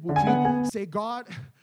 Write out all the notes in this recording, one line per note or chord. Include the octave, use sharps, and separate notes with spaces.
D3
G#5
B3 F#5
B3 G#5